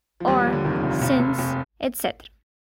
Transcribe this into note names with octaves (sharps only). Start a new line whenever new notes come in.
F3
D#2 G3
F3
D#2
D3
F1 D#3
D#3
F1
F3
F1
F1
F1